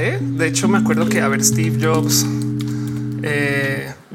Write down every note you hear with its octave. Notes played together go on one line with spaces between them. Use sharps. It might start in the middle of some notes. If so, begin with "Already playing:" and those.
Already playing: B2
C#4
A3
G#4
B2
D4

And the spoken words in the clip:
¿eh? De hecho, me acuerdo que a ver, Steve Jobs eh,